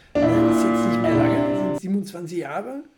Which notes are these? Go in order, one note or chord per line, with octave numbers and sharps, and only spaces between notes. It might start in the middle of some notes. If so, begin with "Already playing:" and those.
D4
A#2 E4
E4
C3 D4